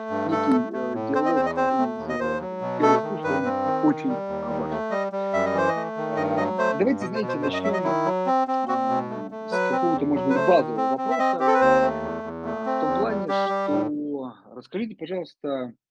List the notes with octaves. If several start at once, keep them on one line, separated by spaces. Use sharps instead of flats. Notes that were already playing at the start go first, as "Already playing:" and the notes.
Already playing: A3
G2
A3 A4
A3
A3
A2
C4 C5
D#5
E2 C5
D#5
C4 C5
A3
D#2
D#5
D#2 C5
F#3
B2
A3 A4
D#3
G2 B4
C4
D#3
D#3
G3
D#2
D#3
A3
G3 D#5
G3
F#2 E5
D#5
E3 C5
D#5
A3
D#3
G2 D#5
F#3 D#5
A3 C5
G2
B2 D#5
C5
B2
C5
F#2 C5
D#5
F#3 E5
D#5
D#3 E4
F#3
C4
C4
C4 F#4
B2
A3
A3
F#3 B4
C4
E2
F#3
B4
A3 C5
D#3
C4
C4
E5
C4 D#5
C4 G4
A4
B4
D#2 C5
A3
E2
E2
A3
C4
E2
G3
G3 G4
G3
A2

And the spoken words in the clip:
некий диалог из первых уст, он очень важен. А, давайте, знаете, начнем с какого-то, может быть, базового вопроса. А, в том плане, что расскажите, пожалуйста,